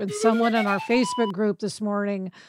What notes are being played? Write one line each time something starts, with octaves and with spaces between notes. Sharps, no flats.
G#4
A4
A#4
E5
F#5
G#5
A5
A#5
B5